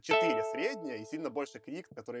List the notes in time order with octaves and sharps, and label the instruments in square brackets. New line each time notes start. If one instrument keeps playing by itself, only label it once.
[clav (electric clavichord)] A4 E5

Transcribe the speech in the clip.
4 среднее и сильно больше книг, которые